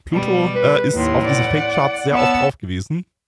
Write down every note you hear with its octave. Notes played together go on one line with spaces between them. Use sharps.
B2 G3
B4
D#2 A2 C6
D5 F#5
B3 C#5 A5 E6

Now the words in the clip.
Pluto äh, ist auf diesen Fake-Charts sehr oft drauf gewesen